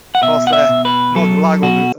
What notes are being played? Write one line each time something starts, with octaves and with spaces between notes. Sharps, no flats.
F#5
B2 E5
F#5
E5
B2
B4
F#3 A4
B2 F#4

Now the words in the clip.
Posle mog vlagog eh,